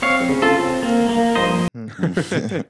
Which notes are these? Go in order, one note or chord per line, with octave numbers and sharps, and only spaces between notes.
C4 C#5 F5
C#3
F4 A4
C4
A#3
A#3
F3 C5 D#5